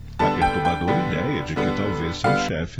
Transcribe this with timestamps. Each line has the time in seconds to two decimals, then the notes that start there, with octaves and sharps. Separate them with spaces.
0.19 D3 G3 B3 A5
0.42 G5
0.65 G5
0.88 D3 G3 B3
1.56 D3 G3 B3
2.24 D3 G3 B3 F5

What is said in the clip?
a perturbadora ideia de que talvez seu chefe